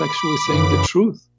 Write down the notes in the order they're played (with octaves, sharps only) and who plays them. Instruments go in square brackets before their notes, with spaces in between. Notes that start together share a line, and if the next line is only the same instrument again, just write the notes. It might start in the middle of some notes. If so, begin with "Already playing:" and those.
Already playing: [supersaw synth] B5 D6
[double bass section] F#2 C#3 E3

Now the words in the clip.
actually saying the truth.